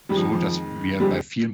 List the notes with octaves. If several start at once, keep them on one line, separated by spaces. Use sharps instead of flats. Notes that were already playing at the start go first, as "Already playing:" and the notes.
F2 D#3 G3 G#3
F3
F3
D3 F3 G3 G#3 C4 G4